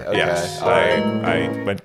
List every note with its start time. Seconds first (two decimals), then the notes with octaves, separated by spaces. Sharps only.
0.14 D#3 F#4 F5
0.62 F#3 G3 A#4
0.91 A2 G#3 A3 B4 D#5
1.25 C#3 F3 A#3 C#4 A#4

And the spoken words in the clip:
Okay, Yes, all I right. I went.